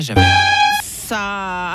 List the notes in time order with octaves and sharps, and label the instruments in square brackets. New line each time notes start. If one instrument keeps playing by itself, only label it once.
[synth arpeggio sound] F#2 [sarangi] G5 [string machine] G#5